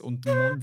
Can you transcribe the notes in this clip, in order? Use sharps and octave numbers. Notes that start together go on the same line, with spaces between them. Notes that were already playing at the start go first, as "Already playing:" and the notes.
C#5
C5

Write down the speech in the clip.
und Morgan